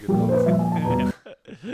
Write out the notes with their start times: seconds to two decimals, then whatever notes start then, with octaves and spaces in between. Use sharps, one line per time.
0.08 A#2 F3 G4
0.21 A4
0.29 C5
0.34 B4
0.46 A#2 F3 E5
0.59 G#5
0.72 A5
0.85 E2 B2 G3 A#5